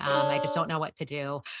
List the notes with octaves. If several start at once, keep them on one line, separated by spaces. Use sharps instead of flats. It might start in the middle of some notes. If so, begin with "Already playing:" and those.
C#4 D4 G#4